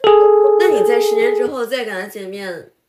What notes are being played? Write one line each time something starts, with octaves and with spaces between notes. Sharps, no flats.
G#4 A4